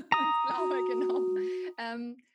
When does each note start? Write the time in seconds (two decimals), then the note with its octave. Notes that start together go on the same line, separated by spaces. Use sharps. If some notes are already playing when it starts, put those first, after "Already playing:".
0.12 A#5 D#6
0.58 F#4